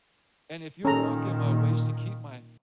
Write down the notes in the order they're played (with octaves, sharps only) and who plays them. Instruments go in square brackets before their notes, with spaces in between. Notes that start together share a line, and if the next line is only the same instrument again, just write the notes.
[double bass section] A#2 D#3 [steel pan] C#4 A4 A#5